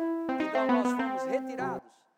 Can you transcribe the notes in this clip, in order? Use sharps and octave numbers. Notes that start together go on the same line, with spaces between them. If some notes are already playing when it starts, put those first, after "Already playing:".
Already playing: E4
C4
D#4
C4
B3
B3
C4
C3 F#3